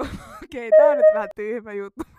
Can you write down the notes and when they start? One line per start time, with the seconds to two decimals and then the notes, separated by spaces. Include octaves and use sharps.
0.72 D#5
0.79 D5
1.02 D#5